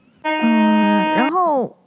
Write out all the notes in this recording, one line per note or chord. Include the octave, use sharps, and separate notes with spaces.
D#4